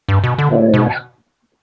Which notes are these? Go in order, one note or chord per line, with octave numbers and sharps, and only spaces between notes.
G2
B2
D3
B2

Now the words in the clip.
Eh,